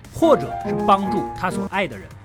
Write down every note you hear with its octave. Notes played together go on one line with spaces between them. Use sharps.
A#2 F5
F5
G5
F3 G#3
G#5
A#2 G#5
G3 A#3